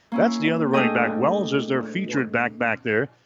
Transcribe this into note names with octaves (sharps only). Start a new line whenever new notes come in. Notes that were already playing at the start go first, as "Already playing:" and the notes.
A#3 C#4 E4
A3 D4 G#4 A4 D#5 G5